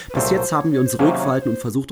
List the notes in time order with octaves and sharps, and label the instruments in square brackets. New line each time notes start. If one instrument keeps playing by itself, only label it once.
[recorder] B4
[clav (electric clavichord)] C2 A#2 F#3 A3 C4 [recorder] C5
[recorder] C5
C#5
C#5
C5
[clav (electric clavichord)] C3 D#3 F#3 A#3 C#4 [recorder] C5
[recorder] C#5
C5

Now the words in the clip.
bis jetzt haben wir uns ruhig verhalten und versucht,